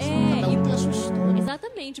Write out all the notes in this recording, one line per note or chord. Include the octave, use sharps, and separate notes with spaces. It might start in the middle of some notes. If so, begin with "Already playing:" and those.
Already playing: F#2 C#3
G#3 B3
F#3 A3